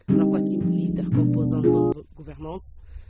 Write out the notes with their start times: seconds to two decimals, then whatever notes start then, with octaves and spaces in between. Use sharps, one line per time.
0.08 D3 G3 C4 D#4 G4
0.61 D3 F3 G#3
1.12 B2 G#3 B3 D4
1.64 G#3 D4 F4 G#4